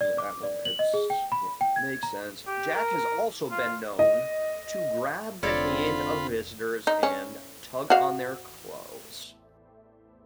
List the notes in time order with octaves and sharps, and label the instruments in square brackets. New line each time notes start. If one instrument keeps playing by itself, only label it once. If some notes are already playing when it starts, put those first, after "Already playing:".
[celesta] D5
D6
D5
F#7
D#5
G#4
G5
B5
G5
G#6
A#5
[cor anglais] G4
A#4
F4
[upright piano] D#5
[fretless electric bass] F1 [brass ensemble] D3 C4 [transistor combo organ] F4 B5 [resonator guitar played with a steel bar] A4 C#5 D5
[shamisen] D#4
C#4
F#4 F5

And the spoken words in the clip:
You know, it's, you know, makes sense. Jack has also been known to grab the hand of visitors and tug on their clothes.